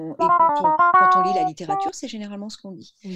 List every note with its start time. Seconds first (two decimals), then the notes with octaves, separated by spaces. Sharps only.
0.19 E4
0.29 F4
0.39 E4
0.49 D4
0.64 D#4
0.79 F4
0.94 F#4
1.69 G4